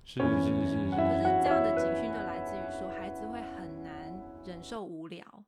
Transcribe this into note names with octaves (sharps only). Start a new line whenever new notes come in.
F#1 E2 E3 C#4 C#5
F#5
E4 E5
F#4 F#5
C#5
E4 E5
B4